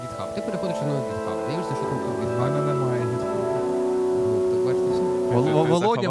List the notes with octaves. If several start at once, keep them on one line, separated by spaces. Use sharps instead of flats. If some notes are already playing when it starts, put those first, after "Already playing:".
Already playing: E3 E5
A2 D5
D5
E3
C5
A2 A4
B4
E3
C5
A2 C5
B4
E3 A4
G4
F#2 G4
D5
E3
E5
E5
F#2 D5
D5
E3 E5
D5
F#2 E4
G3
F#3 A3
F#2 B3
F#3
F#2
F#3
C4
F#2 B3
A3
F#3
B3
B2 A3
F#4
F#3